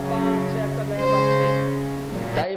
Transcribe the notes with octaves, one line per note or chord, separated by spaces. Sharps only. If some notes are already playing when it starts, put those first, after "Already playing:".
Already playing: C#3 F#3
C#3 G#3 C5
A#2 F#3